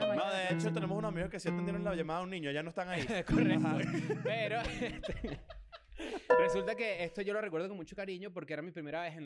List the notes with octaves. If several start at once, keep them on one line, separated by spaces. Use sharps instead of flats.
D#5
E3
F3
C3 D#3 F3 G#3 B3 D#4
B4 D#5 B5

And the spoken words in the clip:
No, Mañana, de claro, hecho tenemos unos amigos que sí atendieron la llamada a un niño, ya no están ahí. Correcto. Ajá. Pero este, resulta que esto yo lo recuerdo con mucho cariño porque era mi primera vez en